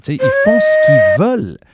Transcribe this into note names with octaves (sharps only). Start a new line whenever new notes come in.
C5
C#5
D#5